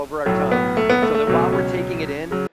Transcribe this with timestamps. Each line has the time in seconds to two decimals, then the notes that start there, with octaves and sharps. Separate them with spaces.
0.26 B1 A2 F#3 A3
0.51 B3
0.77 A3
0.90 B3
1.02 A3
1.15 A3
1.27 C#2 B2 F#3 A3
1.52 C#4
2.31 C#3 F#3